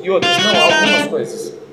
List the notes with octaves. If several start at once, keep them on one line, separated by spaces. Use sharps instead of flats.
F4
F#4
F4
D#4
D4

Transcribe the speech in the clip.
E outras, não, algumas coisas.